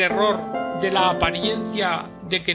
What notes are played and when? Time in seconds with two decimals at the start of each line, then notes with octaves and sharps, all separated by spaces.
0.10 A3 G5
0.31 E5
0.53 C4 F5
0.98 F3 D5
1.42 A3